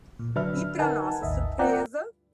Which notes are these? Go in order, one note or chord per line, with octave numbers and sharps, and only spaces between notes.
A#2
D3 F#3 D4 B4 E5 F6
D#4 A#4 B4 F#5 G#5 A5
A1 D#2 D#5 E5
C4 F4 D5 F#5 G5 A#5